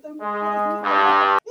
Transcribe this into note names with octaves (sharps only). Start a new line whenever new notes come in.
G#3
G2